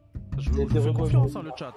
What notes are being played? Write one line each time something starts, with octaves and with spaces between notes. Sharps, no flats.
G1
C#3
D2
A#2
B1
B2
D4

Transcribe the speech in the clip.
je, fais confiance, hein, le chat.